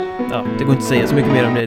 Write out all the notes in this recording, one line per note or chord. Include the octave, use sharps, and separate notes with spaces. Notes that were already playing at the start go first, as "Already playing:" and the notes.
Already playing: F#3 F#4
B3
A2
B3
A3
B1 G3
A3
A2 B3
D#4
C4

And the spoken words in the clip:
Ja, det går inte att säga så mycket mer om det.